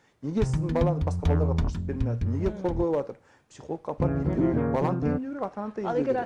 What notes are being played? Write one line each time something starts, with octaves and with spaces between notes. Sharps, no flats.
C3
D#3
B3
D#3
F2
E2
D1
F1
A#2
F#2
F#3
D#1
A1 D2 C#3 E3
A1 D2 E3 F#3
G#1 C3 F3
D#2 A#2 C#3 A#3
C3 F3
F2 D3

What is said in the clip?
Неге сіздің балаңыз басқа балаларға тыныштық бермей жатыр неге қор қойып жатыр? Психологқа апарып емдеу керек баланы да емдеу керек ата ананы да ал емдеу егер керек.